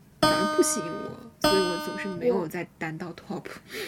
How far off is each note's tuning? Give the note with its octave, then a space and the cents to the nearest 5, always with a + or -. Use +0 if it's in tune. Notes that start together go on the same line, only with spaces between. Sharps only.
D#4 -20
D#4 -40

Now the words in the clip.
反而不吸引我，所以我总是没有我再单到 top。